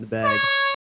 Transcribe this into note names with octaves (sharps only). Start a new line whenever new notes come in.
C#5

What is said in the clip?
the bag.